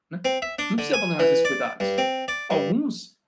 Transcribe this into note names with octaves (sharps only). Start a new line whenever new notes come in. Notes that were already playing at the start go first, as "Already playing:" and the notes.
C4
E5
D4
D3
G#5
E3
D5
G2
C4
D5
G2